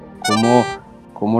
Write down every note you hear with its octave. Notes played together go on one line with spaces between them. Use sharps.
F#5
D5
G5
G4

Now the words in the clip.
cómo, cómo,